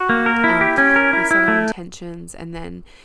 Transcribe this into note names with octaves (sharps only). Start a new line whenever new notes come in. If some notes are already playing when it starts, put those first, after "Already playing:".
Already playing: F#4
A#3
A#4
E4
G4
C#4
A#4
E4
E4
A3